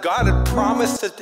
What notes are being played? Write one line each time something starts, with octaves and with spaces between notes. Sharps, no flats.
B1
B3 C#4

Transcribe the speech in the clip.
God had promised